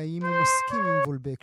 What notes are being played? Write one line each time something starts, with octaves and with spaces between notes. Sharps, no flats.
C5
C#5